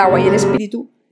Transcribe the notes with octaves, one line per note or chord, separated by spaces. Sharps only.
G3
F#2 C#3 F#3 G#3 A#3
G3
G3